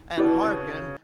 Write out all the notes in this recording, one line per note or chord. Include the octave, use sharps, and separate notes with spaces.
B2 E4 G4 B4 D5
C#3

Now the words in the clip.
and hearken